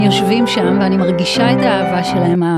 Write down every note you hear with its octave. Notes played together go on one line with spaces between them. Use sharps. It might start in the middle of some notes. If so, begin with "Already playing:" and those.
Already playing: C2 C3 G3 G4
G4
A4
B4
A4
C2 C3 G3 B4
C5
C2 C3 G3 C5
D5
F#5
C2 C3 G3 F#5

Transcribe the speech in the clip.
יושבים שם ואני מרגישה את האהבה שלהם